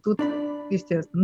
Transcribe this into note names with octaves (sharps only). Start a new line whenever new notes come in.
D4 D5 B5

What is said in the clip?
тут естественно.